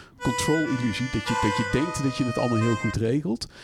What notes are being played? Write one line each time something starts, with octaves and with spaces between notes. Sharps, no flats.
B4
D4
B4 C5 A5
D#5
C5